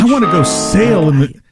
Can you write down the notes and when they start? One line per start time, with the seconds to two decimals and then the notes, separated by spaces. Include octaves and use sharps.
0.08 D6
0.22 D#3 F#3 A3 C4 D#4 D#6
0.80 D3 A3 D#4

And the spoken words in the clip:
I want to go sail in, the,